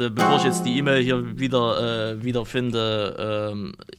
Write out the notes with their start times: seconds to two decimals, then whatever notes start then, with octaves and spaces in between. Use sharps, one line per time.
0.19 F3 G#3 C4 F#4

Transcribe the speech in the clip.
Äh, Bevor ich jetzt die E-Mail hier wieder äh, wiederfinde, ähm,